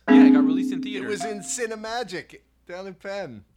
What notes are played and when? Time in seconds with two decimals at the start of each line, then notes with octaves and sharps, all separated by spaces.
0.08 G#3 A#3 C4 D4 G#4
1.20 F5